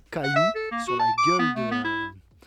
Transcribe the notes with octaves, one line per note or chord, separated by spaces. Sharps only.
F#5
E5
A4
A#3
F#4
A5
D6
B3
A3
B3
E4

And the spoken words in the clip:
cailloux sur la gueule de, euh,